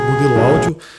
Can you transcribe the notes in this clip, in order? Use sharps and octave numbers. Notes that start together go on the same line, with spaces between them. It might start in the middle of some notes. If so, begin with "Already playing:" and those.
Already playing: C#2 C#3 F#3 G#4
B1 A2 F#3 C#4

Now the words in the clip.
modelo áudio,